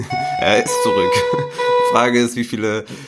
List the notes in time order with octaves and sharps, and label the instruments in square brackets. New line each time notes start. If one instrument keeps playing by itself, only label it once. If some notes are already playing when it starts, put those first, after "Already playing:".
[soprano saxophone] F#5
B4
B4